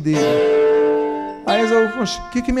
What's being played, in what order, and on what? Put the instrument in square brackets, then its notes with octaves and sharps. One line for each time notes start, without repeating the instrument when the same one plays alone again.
[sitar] G2 A3 A4
F4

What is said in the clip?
dele. Aí Esaú falou: o que, que me